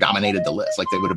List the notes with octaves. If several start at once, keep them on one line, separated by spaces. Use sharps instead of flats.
G5
F#5
D#5
E5
D#5
C6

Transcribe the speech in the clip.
dominated the list. Like they would have